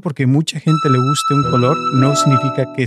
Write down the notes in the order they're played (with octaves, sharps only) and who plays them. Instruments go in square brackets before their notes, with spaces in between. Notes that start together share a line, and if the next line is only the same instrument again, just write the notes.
[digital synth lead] E6
[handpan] B2 E3 B4
D4 E5